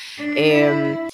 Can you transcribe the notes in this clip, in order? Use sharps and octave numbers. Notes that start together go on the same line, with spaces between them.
D4
E4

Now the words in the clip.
Em,